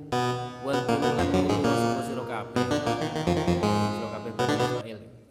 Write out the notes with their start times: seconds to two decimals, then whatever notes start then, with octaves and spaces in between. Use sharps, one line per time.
0.12 B2 B3
0.73 B2 B3
0.88 A#2 A#3
1.03 B2 B3
1.19 F2 F3
1.34 F#2 F#3
1.49 G#2 G#3
1.64 A#2 A#3
2.56 B2 B3
2.71 D3 D4
2.86 A#2 A#3
3.01 D#3
3.16 D#3
3.27 F2 F3
3.37 D#3
3.47 F2 F3
3.63 G#2 G#3
4.39 B2 B3
4.49 D3 D4
4.60 B2 B3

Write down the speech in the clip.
guru lan nuturo kabeh? Sira kabeh Bani Israil.